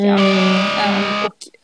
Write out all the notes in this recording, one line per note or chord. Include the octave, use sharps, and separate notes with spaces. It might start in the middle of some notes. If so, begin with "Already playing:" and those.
G#3 D5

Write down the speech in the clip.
Mm. Um, och,